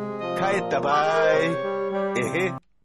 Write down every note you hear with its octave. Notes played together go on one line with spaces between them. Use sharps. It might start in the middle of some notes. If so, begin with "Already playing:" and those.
Already playing: C3 G#3
F3 D#5
A#2
G#3
G4
G#3 G#4
A#4
C5
C3 C#5
G3
G3
C3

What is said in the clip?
帰った場合、えへ